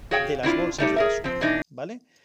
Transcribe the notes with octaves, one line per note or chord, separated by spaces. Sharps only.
F#4 G#4 C#5 F5 G5
C4 D4 E4 F4
G3 A3 D#4 G4
G#4 A#4 E5
F3 C4
B2 E3 D4 D#4